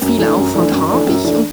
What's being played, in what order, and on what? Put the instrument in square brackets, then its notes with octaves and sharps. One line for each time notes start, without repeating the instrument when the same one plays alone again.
[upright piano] F#2
E3 A3 D4
F#2
E3 A3 D4
F#2
E3 A3 D4
F#2
E3 A3 D4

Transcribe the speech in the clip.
viel Aufwand habe ich und